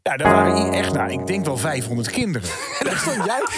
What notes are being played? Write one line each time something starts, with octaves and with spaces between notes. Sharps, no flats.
F#2 G#3 G#4